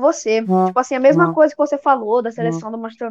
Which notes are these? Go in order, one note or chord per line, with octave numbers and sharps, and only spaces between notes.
F#3
E3
E3